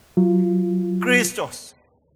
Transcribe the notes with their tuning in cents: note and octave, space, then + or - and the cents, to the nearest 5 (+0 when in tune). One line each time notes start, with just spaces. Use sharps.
F#3 +0 F4 -20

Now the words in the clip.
Christos,